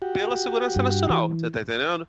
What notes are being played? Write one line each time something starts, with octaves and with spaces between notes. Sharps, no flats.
F#4 G4
G2
E3